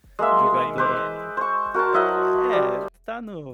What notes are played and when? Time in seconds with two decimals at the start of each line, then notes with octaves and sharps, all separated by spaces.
0.19 G#3 A#3 E5
0.78 B4 C5 D6
1.37 C5 C#6
1.74 F#4 A#4 C5 A5
1.93 F#3 E4 D#5 F#5
2.53 G3